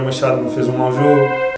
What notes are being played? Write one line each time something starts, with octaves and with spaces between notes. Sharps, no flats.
D#4
C5 F#5 B5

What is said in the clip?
Machado não fez um mau jogo